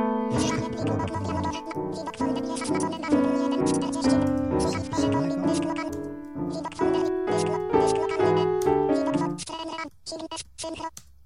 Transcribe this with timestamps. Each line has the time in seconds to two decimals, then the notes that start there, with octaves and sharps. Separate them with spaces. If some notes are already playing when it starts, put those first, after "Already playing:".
Already playing: A3 B3
0.36 G#1
0.82 F#2 D#3
1.28 G1
1.74 G2 D#3 F#3
2.20 G1 A#3 C4
2.67 G2 D#3 F#3
3.07 D4
3.12 G1 B3 C#4
3.58 G2 D#3 F#3
4.04 G1 C4 D4
4.51 G2 D#3 F#3
4.97 F#1 C#4 D#4
5.42 F#2 D3 F3 D4 E4
5.89 F#1
6.35 F#2 D3 F3
6.81 A1 E4 F#4
7.27 G#2 E3 F#4 G#4
7.70 A#4
7.73 A1 G4 A4
8.19 G#2 E3 F#4 G#4
8.65 D2 G4 A4
8.89 C#4 D#4
9.11 D3 F3